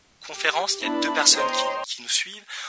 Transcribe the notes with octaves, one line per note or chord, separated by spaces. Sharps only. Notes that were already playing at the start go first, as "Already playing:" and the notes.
G4
B3 D4 E4 A5 B5
C5 C#5 D#5 G5 A#5 C6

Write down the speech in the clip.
conférences, il y a deux personnes qui, nous suivent,